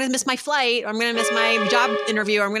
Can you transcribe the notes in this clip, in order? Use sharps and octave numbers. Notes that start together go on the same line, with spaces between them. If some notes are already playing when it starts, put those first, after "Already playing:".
G#4 C#5 D5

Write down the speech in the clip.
to miss my flight or i'm going to miss my job interview or i'm going